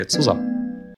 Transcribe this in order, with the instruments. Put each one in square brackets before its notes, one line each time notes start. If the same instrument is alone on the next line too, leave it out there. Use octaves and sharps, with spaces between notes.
[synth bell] F#3 A3 B3 B4 G#6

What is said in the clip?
jetzt zusammen.